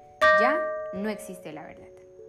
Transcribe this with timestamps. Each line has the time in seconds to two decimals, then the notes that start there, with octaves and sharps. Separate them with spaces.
0.22 D#5 D6 G6 A#6